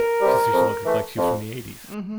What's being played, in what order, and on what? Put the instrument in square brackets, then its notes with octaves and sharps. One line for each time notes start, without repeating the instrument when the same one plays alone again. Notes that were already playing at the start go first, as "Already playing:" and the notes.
Already playing: [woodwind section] A#4
C3 G3
F2
E3 A3
F2